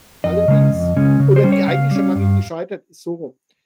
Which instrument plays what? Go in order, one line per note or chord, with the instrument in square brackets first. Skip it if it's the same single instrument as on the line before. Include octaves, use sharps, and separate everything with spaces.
[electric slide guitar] F2 D#5
C#3 G#3 C#4
F2
C#3 G#3 C#4
C#3
C5
G3 C#4
C#5
C#3 F5
G3 C#4
G2